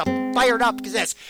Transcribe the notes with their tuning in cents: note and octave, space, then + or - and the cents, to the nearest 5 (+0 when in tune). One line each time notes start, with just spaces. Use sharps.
G#3 -5 C4 -20